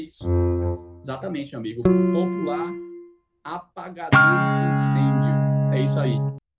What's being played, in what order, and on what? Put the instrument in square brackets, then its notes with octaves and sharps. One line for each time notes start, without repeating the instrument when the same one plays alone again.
[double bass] F2
[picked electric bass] F#3 [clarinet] F4
[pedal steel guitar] C#3 G#3 G5 C#6 F6